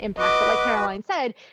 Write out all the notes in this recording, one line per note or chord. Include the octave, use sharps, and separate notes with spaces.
F#4 B4 D#5 D6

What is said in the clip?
impact. But like Caroline said,